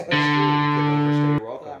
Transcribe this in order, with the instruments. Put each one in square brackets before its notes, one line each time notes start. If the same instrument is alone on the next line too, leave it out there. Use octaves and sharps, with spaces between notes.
[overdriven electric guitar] D3